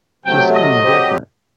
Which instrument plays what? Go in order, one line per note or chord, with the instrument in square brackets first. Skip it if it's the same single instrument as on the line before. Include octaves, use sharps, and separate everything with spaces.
[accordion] C3 F#3 A3 [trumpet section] G5
[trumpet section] D#5
[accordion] F#3 C4 G4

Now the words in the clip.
she's something different.